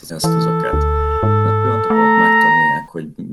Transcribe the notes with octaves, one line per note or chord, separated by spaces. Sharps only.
E3 A4
D2
G#2
A3 A#5